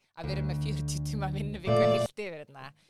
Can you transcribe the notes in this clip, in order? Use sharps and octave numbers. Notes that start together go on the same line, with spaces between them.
D2
A#2 A3 D5